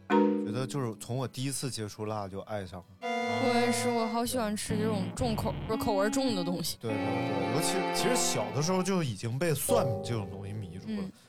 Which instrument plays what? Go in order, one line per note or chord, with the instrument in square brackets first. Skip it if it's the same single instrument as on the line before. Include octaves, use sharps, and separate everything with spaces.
[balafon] G#3 D4 F#4 A#4 B4 A#5
[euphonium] A#3 [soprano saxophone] B3 [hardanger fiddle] F5
[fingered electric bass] A2 F3 A#3 C#4
F1 D3
C#4
[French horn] F3 [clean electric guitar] C#4 [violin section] G4 A4 G5
[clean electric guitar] B3 F4
B1
[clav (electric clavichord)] G#1 G4 [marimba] C#5